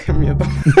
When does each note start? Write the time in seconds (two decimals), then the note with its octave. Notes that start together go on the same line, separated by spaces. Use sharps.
0.08 C#2 C3 F3
0.23 D#3 G3
0.40 G3 A#3